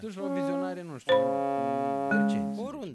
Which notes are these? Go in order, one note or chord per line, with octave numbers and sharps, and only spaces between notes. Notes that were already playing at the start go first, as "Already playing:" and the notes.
C#4
C#3 C5 B5
G#3